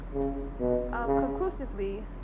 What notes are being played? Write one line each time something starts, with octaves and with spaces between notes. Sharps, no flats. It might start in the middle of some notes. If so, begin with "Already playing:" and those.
C#3
B2
C#3